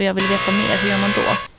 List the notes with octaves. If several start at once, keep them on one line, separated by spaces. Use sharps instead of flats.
B4 C#5